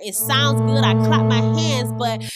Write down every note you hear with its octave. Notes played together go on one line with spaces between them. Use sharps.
A#2 A3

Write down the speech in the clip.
it sounds good. I clap my hands. But